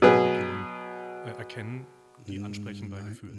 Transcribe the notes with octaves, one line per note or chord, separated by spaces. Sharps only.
B2 F#3 G#4 B4